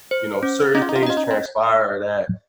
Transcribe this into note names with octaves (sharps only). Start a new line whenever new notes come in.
C5
C#4
C#4 D#4
F4
D#4
F4
D#4
F4 D#5
D#4
C4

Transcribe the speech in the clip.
you know, certain things transpire that